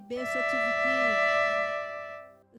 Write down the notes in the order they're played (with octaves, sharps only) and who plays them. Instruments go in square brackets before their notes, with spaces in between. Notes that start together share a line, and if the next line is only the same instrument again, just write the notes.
[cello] D5 E5